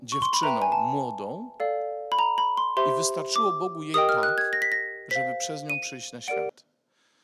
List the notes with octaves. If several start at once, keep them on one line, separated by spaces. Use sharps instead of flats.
C#6
C6
B5
B4 E5 G5 A#5
G#5
A5
A4 D5 F5
B5
A#5
B5
C6
G4 C5 E5 C6
D6
G4 A#4 D#5 G5 D#6
F6
F#6
G#6
A#6
B6
A#6
C5 F5 B6
D#7
G4 A#4 D5 F#5 D7